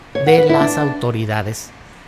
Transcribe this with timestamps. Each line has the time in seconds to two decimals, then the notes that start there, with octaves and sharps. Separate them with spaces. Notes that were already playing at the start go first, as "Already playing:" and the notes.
0.15 C#5
0.27 F#5
0.38 B4
0.49 E4
0.61 D4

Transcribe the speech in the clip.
de las autoridades.